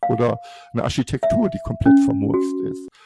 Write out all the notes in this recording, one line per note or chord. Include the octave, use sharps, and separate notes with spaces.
F5
E5
C#4
F#4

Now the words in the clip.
Oder eine Architektur, die komplett vermurkst ist.